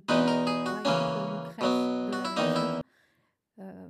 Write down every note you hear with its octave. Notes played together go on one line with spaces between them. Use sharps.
E2 B2 G#3 D#4 B4
A#4
G#4
F#4
C#3 E3 A#3 C#4
B2 F#3 B3
F#4
E4
E2 D#3 A#3 D#4
E4